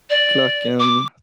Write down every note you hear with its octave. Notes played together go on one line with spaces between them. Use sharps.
D5
D6